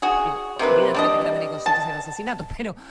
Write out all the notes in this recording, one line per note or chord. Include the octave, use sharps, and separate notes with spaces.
F#4 G#4
C3 A#3 E4 B4
G3 D4 D#5
A5